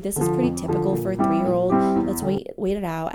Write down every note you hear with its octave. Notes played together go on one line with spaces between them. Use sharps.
D3 F3
F2
D3 F3
A#2
G3 C4 E4 G4
A#2
G3 C4 E4 G4
E2
D3 G3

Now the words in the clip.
This is pretty typical for a three year old. Let's wait, wait it out.